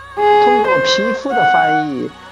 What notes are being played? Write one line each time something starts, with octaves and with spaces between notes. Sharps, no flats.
G#4
C5
F#5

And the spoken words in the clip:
通过皮肤的翻译，